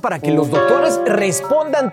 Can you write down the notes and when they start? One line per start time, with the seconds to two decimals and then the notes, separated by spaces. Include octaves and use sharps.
0.22 D3
0.54 G3 F4 C#5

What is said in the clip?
para que los doctores respondan